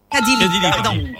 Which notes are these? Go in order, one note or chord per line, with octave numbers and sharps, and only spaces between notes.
A5
F6
E6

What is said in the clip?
Kadili, Kadili, pardon, Kadili.